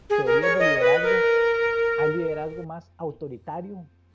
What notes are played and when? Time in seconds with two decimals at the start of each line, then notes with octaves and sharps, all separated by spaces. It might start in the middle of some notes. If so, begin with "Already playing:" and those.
0.10 G#4
0.26 A#4
0.42 C#5
0.59 D#5
0.81 B4
1.03 A#4